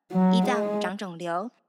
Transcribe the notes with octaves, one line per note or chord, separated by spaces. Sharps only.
F#3
G#3